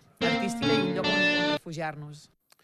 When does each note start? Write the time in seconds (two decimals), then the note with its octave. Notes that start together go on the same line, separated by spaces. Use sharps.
0.22 A#3 C4
0.62 D3 C#4
1.04 F#3 D4